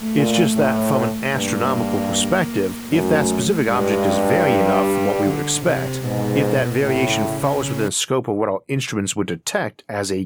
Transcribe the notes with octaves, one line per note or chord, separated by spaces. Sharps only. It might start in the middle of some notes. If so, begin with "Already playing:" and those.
Already playing: A3
A#2
A2
G2 A#3
F#2 A3
G2 G#3
G3
D3
C3
G#2 B2
A2 C#3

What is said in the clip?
It's just that from an astronomical perspective, if that specific object is varying enough from what we would expect, if that variation falls within the scope of what our instruments would detect as a